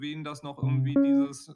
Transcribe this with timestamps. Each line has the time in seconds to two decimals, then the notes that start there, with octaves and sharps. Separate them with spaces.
0.63 C3
0.96 C#4